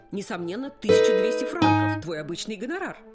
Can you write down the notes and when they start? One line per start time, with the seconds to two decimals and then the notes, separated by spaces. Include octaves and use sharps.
0.89 D#4 A4 B4
1.62 G#2 D#4 G#5